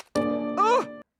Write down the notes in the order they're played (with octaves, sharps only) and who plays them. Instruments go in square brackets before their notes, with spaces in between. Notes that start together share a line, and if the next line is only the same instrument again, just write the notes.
[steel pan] A#3 D4 G#4 [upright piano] D5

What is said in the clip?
Oh!